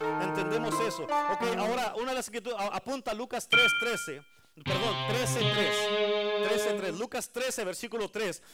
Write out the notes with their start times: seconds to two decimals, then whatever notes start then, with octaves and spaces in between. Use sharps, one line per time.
0.01 D#3 A4 A#4
0.72 E4 C5
1.09 D4 D5 A5
1.40 F#3 A#3
3.52 F6 D7 G7
4.67 C3
5.41 G#3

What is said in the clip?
Entendemos eso. Ok, ahora una de las escrituras, apunta Lucas 3, 13, perdón, 13, 3. 13.3, Lucas 13, versículo 3.